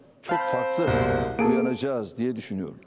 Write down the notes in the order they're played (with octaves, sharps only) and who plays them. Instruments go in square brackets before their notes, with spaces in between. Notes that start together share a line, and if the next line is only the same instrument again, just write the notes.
[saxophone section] C4 C5 [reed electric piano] F5 A5 B5
[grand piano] F#1 C2 B2
[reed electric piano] A#3 G#4 A4 [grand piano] D7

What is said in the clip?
çok farklı uyanacağız diye düşünüyorum.